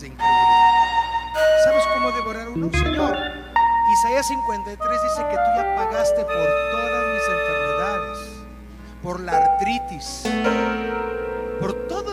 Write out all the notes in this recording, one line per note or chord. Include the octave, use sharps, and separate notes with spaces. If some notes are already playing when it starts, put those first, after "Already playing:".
F#5 A#5
D#5 F#6
C#6
E3
D2 F4 C6 D#6 G#6
D#4 E5 A6
D4 G4 C#5 F#5
F6 A6
A#5
D#5
D4
F5
G4
A4
D5
A4 D5 A5 D#6
B4 G5
A3 B3
C4 A#4